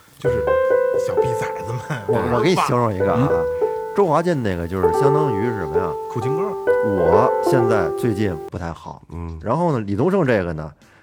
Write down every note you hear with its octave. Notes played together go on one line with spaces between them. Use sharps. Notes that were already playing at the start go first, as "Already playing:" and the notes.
B4
C5
B4
B4
A4
A4
B4
B4
A4
A4
G4
A4
A4
G4
B4
C5
B4
A4
F4
G4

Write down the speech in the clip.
就是小逼崽子们，我我给你形容一个啊，周华健那个就是相当于是什么呀？苦情歌，我现在最近不太好，嗯，然后呢，李宗盛这个呢，